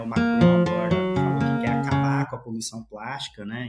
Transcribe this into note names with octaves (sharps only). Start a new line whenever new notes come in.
A#3
F3
F3
F#3
C#3
A#3
C#3
C#3